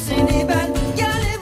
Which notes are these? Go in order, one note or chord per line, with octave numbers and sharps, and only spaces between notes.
C4 C#4 F4 A#4 D5 A5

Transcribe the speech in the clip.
seni ben. Gel